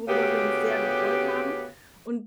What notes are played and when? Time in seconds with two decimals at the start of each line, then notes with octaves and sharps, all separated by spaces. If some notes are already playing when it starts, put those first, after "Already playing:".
0.08 D2 C#3 B3 G4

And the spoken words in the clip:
worüber wir uns sehr gefreut haben und